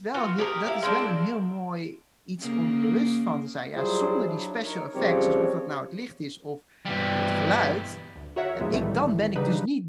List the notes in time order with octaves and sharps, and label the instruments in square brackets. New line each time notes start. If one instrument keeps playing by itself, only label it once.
[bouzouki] B3 F4 F#4
G4 G#4 A#4
E4 F5
G#3 C4 D4
[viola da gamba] C#3 A#3
[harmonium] F#3 G3 E4 F4 G#4 C5
F#3 D4 E4
D#4 A#4 C#5
C#3 F3 G3 C4 G4 C#5
[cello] G2 B2 [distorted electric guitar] E3 G3
[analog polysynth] D2
F#4 A#4 C#5 E5 F#5
D#2 G#2 E3 F3 G#3 B3
C2 A2 D#3 E3 G3 A3
C#3 F#3 G3 D4 D#4 B4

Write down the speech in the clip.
wel, dat is wel een heel mooi iets om bewust van te zijn. Ja, zonder die special effects, dus of dat nou het licht is of, of het geluid, ja, ik, dan ben ik dus niet